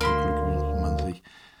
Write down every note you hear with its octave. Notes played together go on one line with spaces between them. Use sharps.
D2 A#3 B5 C6